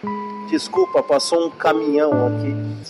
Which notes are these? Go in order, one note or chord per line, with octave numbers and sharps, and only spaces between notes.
G#3 B5
C6
A4
A2 A3 D4